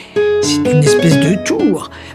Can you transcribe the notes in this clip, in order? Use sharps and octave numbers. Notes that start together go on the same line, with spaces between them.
G#4
D3
B3
G#4
C#5
C#4
D#5
D4